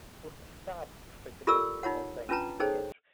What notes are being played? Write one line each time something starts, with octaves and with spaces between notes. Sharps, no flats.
F4 G4 A4 A#4 D5 E6
D#4 F4 C#5 F#5
C#4 D4 F4 B4 A5 A#5
D#4 G#4 A4 C5 C#5 G5